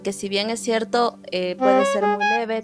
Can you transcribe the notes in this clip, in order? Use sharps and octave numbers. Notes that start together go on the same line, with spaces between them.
C4
C#5
G#4
G#5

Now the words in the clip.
que si bien es cierto, eh, puede ser muy leve,